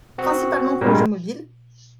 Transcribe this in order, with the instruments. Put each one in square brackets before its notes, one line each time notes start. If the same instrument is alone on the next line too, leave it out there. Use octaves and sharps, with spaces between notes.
[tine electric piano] C4 F#4 F#5
[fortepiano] G2 A#2 [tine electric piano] G3 G#3